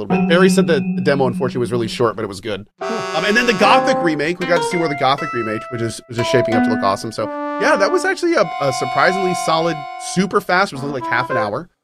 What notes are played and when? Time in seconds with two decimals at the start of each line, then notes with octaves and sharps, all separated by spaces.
0.10 F3 F#3 D#7 E7
2.81 F#3 G4 E5 F#5
3.61 D#2 C4 D4 G#6
4.41 C4
4.56 A#4
4.71 F5
5.18 E5
6.18 E4
6.52 B3
7.21 D4
8.38 F4 F#5
10.73 D#2
11.00 E4
11.30 C5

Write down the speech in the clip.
little bit. Barry said that the demo unfortunately was really short, but it was good. Hmm. Um, and then the Gothic remake, we got to see more of the Gothic remake, which is was just shaping up to look awesome. So yeah, that was actually a, a surprisingly solid, super fast. It was only like half an hour,